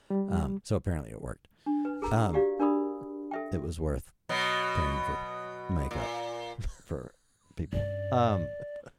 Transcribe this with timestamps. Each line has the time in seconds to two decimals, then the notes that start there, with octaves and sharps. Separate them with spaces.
0.10 G3
1.66 D4
1.85 B4
2.02 G#4 A#4 A#5
2.33 F#4 G4 D5 F5
2.60 D4 A#4 D5 B5 D#6
3.31 A4 E5 G5
4.29 B2 F#3
5.91 A#2
7.73 G2 C#4 D5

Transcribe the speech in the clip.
Um, so apparently it worked. Um, it was worth paying for makeup for people. Um,